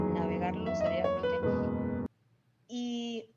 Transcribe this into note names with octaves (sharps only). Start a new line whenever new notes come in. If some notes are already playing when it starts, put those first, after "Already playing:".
Already playing: F#1 E2 D#3 F#3 G#4
E5
D#5
E5
C#5
B4
F#1 E2 B2 G#3 B4